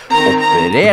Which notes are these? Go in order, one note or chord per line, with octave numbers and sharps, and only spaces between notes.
D#3 C4 A#5
A#5